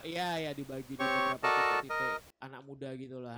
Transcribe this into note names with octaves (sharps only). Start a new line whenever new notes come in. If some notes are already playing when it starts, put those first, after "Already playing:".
C4 G4 C#5 C#6
F#4 A4 A#4 D5 D#5 A5
A#4 D#5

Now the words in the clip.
Iya ya dibagi di beberapa titik-titik anak muda gitu lah.